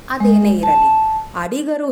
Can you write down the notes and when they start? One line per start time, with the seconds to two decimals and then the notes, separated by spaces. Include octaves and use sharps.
0.20 G#3
0.63 A5